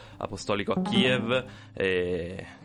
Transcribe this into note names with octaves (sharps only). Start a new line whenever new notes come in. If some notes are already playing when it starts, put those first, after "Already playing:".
F#3
G#3
G3
C3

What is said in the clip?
apostolico a Kiev, eh,